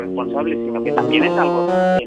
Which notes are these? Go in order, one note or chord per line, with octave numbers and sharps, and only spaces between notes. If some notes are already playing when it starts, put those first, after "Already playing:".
Already playing: F#2
A#2
D3
B2
D#3
F3
F#3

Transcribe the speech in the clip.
responsables sino que también es algo eh,